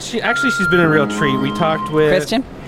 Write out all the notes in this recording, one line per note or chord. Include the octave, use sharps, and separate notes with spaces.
F6
G#2 D3 G#3
C6